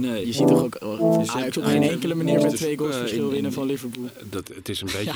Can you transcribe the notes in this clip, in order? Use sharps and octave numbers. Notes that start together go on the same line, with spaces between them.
C#3 E3 B3 D4 G4
E3 A3 E4
G2 D3 A3
C#3 E3 A3 D4